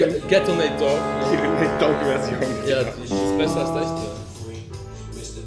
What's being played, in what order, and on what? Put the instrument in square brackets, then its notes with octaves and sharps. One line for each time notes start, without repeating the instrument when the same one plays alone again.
[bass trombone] D2 [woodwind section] G#4
[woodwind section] G#4 C#5 D#5
[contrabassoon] G2
E3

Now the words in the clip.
Ghetto Nate Dogg. Ja. Ihre Nate Dogg-Version. Ja, die, die ist besser als das echte.